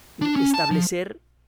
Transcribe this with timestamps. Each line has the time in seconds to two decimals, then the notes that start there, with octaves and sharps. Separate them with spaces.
0.22 D4
0.36 C#4
0.54 A5
0.71 F3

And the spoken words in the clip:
establecer